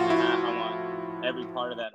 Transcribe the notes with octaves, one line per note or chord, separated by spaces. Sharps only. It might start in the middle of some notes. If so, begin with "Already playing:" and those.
Already playing: A2 F3 F4 F#4
E4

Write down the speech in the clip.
and a half. I want every part of that